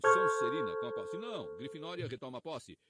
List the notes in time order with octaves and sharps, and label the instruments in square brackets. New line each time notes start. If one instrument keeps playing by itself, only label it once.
[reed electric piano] A4 C5 C#6 F6 G6 G#6